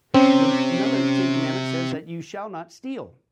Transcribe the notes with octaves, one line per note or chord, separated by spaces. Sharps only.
C3 C4 C#4